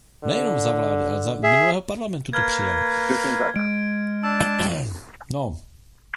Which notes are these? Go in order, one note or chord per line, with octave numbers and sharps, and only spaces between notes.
D3
G#4 E5
A#3 B4 F6 G#6
G#3 D7
D4 A5 E6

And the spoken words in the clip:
Nejenom za vlády, ale za minulého parlamentu to přijali. Přesně tak. No,